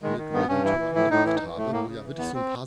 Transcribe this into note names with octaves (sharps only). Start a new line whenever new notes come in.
D#3 G#3
D#3
G2 B3
G2 C#4
E3 E4
E3
A2 E4
A2 D#4
E3 E4
D#4
E3
A2 A3
A2 A#3
C#3
E3
E2 B3
C4